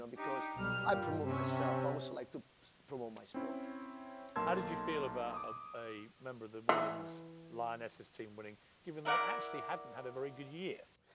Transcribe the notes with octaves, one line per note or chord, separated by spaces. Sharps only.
D4 D#4 G4
B1 G3 F6
G2 A#2 G3
C3 C#4 E5
C4 C#4 E4
B1 A#3 A5 C6 E6 G#6
D6 D#6
E3
E4 A#4 D5 F#5